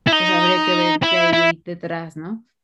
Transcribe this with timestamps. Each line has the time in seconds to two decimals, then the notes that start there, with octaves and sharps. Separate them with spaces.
0.07 E4
0.12 D#4
1.03 E4
1.33 E4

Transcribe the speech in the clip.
pues habría que ver qué hay ahí detrás, ¿no?